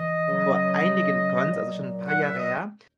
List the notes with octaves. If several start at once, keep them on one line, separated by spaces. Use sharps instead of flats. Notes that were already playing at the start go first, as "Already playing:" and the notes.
Already playing: E3 D#5
C#3 F#3
A#2 F#3
F#5
E5
D#5